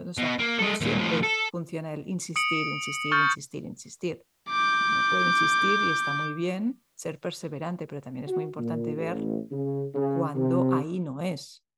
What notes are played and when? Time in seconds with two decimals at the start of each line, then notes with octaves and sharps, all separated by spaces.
0.18 B2
0.39 A#3
0.59 G#3 A4
0.81 D#2 A#2
0.98 A2 F3
1.23 A4
2.36 D#6 C#7 D7 F#7
3.11 C#6 F6 G6 A6
4.51 D6 G6
8.26 F#4
8.58 A#2
8.97 A1
9.51 C#3
9.94 C#3
10.35 C3